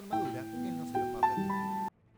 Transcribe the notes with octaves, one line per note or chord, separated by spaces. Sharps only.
A2 G5
B3
F#4 G5
A5
G3
B5